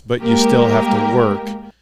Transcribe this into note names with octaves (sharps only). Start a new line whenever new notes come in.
G#3 A#3 G4 A#4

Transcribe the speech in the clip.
but you still have to work